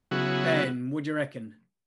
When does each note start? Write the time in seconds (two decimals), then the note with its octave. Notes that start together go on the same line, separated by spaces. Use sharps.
0.11 C#3 F#3 B3 E4 F#4 G#4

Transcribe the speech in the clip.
ben, what do you reckon?